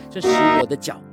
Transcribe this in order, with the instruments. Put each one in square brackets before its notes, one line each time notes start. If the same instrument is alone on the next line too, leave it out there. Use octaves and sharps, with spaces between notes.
[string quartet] A#3 D#4 A#4 E5 [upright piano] F#4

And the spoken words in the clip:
这使我的脚。